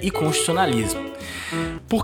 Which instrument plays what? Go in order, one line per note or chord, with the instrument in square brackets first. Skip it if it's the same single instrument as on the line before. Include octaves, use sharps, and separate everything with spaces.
[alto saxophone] A4
F#4
A4
B4
F#4
A4
E4
C#4
E3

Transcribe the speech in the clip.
e constitucionalismo. Por